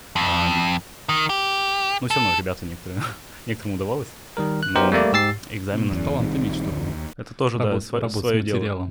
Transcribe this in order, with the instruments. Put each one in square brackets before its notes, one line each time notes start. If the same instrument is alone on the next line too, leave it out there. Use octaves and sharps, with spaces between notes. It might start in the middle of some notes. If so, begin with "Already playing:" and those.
[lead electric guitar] F2
D#3
G4
A4
[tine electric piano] D#3 G3 A#4
F#6
F#3 B3 D#4 G4 A#4 C5
G3 A3 A#3 D5
G#2 G4 E6 A6 C7
[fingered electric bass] E2
A#1 D#3 G3 C4
A1 D2 D3 F3
D#2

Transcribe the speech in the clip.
А, но все равно ребята некоторые, некоторым удавалось. Но экзамены. Ну, талант иметь, чтобы Это тоже, работать, да, сво- свое дело.